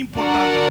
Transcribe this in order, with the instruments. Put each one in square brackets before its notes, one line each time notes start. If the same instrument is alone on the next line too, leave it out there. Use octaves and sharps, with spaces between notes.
[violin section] D4 F#4 A#4 D5 F#5